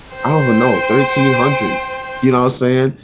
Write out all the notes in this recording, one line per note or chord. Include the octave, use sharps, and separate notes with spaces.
C5 G5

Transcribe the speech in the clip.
I don't even know, thirteen hundreds. You know what I'm saying?